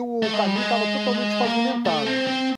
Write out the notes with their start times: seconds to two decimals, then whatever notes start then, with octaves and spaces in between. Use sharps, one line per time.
0.23 A3
0.33 G#3
0.45 G3
0.56 G#3
1.45 A#3
1.86 A3
2.06 C4
2.27 C4